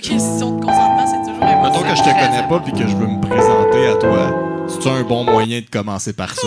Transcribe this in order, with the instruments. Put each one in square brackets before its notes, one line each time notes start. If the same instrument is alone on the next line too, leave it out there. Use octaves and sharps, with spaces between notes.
[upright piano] A2 E3
G5
A5
F#2 D3 G5
G5
A5
G5
G2 E3
B4
A4
B4
F#2 E3 C5
A4